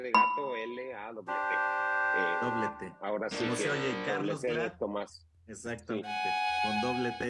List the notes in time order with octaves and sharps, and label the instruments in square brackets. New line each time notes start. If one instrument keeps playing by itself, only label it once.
[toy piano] B5
[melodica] D4 G4 C5
[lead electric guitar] A#3 D4
[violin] F#5 G#5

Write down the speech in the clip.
de gato, L, A, W, T. Eh, doble T. Ahora sí. Como se oye, Carlos Glatt. Tomás. Exactamente, con doble T